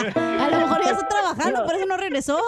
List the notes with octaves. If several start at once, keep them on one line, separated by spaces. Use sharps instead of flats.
A#3 E4
E5 G5